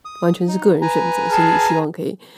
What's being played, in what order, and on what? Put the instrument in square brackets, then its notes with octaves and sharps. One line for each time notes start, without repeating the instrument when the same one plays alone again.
[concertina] D#6
D#4
B4 G#5 A#5
[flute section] G#4 A5 F6